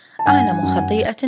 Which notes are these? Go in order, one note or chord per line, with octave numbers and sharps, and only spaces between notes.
A5
G2 F#5 G#5
G2
F#2
F#2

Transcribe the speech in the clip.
عالم خطيئة